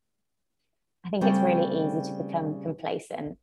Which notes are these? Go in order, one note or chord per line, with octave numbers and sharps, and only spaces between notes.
C#3 G3 A3 C4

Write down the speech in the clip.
I think it's really easy to become complacent.